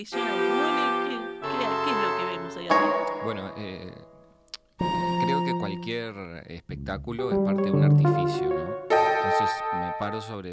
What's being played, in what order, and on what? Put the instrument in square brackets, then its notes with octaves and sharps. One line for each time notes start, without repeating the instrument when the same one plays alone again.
[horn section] F3 B3 G4
F#2 C#3 A4 E5 C6
[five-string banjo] E3 G#3 C#5 A#5
[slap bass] F3 [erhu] A#5
[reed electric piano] C#2
G4
G3
C#5
D3
F4
F#4
C#5
[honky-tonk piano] A4 D#5 G5